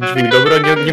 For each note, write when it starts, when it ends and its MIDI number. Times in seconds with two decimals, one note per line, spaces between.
0.02 0.13 54
0.16 0.31 65
0.31 0.43 71
0.46 0.62 69
0.63 0.75 67
0.76 0.85 70